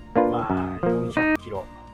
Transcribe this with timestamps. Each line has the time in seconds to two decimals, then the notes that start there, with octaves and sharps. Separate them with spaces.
0.16 A#3 D4 F4 B4
0.50 F#2
0.83 F3 A#3
1.17 D#4